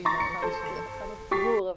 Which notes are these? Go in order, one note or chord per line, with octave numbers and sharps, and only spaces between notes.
A#5 C6 C#6 A6 A#6
C#7
A4 C5
G4 C#6 A6 B6 C7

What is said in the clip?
dus daarover gaan, zijn. Ik ga nog horen